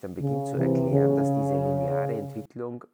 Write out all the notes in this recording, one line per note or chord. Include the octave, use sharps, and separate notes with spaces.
C#3
C3 E3
C#3